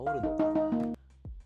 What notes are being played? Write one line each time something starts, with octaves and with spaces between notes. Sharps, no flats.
F5
D#4
D#4
D#4
A#3